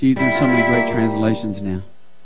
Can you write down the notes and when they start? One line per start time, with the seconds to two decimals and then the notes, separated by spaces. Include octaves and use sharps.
0.16 G3 E4
0.35 F4
0.45 E4
0.54 G3
0.73 A#3
0.91 G3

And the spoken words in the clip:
There's so many great translations now,